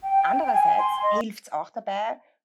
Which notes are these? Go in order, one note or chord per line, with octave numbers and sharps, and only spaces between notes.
G5
G5
G#5
C6
D#5